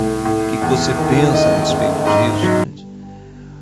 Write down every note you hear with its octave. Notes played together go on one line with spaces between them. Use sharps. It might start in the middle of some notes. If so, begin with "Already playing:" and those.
Already playing: A2 A3
A2
E2
D#3
F#1 D#5
F#1
G#2 D#5
F#3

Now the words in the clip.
o que, que você pensa a respeito disso, gente.